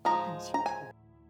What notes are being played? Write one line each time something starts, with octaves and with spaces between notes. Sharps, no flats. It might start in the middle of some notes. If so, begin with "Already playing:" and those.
F3 G#3 D#4 A#5
A#5
G#5